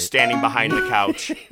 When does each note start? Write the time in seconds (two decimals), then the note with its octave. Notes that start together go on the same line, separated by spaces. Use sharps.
0.19 F5
0.33 C#4
0.70 F#4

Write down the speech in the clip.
standing behind the couch.